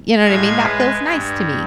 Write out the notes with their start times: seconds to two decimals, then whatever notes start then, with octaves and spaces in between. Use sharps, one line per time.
0.25 A2 G#3 F5 G#6
0.63 G#3 B4
1.02 G2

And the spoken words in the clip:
You know what I mean? That feels nice to me.